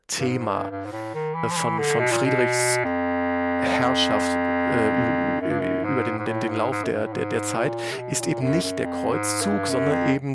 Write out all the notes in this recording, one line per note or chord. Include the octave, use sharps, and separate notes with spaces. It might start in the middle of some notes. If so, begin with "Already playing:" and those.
G2
G#2
G2
G2
G#2
A2
D#3
E3
F3
E3
D3
B2
A#2
B2
F2
F#2
G2
F#2
G#2
G#2
A2
G#2
G#2
F#2
G2
A2
G#2
A#2
C3
B2
A#2
F#2
F#2
F2
G#2
G2
F#2
F2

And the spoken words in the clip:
Thema von, von Friedrichs Herrschaft äh, über den, den, den Lauf der, der, der Zeit ist eben nicht der Kreuzzug, sondern eben